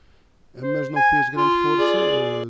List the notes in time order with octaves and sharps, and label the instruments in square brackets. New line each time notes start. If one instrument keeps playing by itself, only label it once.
[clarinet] C5
G#5
F4
[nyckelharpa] G#4 D5